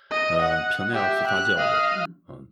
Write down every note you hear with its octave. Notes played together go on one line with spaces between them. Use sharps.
D#5
F#5
G4 E5
F#6
D#5 F5